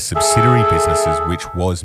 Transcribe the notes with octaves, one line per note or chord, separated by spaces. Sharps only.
G#4 A4 E5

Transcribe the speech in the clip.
subsidiary businesses, which was